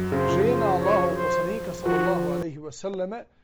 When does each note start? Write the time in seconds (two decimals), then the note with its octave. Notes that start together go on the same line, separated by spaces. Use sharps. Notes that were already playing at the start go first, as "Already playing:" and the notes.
Already playing: F#2
0.12 C#3 C5
0.29 F3
0.46 F3 C5
0.82 C#5
1.16 C5
1.85 F3 F#4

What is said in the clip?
žena Allahov poslanika sallallahu alejhi ve selleme